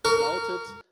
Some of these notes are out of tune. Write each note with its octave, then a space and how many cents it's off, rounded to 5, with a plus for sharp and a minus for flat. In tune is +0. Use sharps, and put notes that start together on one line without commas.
A#4 -15 C#6 +35